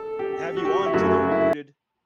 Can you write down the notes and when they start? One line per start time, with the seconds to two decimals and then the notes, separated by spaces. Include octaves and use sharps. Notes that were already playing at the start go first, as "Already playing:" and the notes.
Already playing: A4
0.19 G4
0.57 F#4
0.65 G4
0.75 F#4
0.86 E4
0.93 F#2 C#3 F#3 A3 F#4
1.31 E4